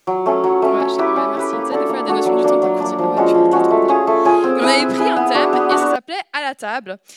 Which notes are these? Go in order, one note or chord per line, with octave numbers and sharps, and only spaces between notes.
F#3
A3 C#4
F#3
A3 C#4
C#4
E4 G4 B4
C#4
E4 G4 B4
A#3
D4 F#4 A4
A#3
D4 F#4 A4
F#3
A#3 D4
F#3
A#3 D4
F3
G#3 C#4 F#4
F3
G#3 C#4 F#4
A3
C#4 F4 G#4
A3
C#4 F4 G#4
C4
E4 G#4 B4
C4
E4 G#4 B4
B3
D4 F#4
B3
D4 F#4